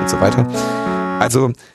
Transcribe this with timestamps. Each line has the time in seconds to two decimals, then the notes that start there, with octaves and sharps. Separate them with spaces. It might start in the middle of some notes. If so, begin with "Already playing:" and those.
Already playing: F#3 C#4
0.21 B2
0.54 A3 C#4
0.86 F#3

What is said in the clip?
und so weiter. Also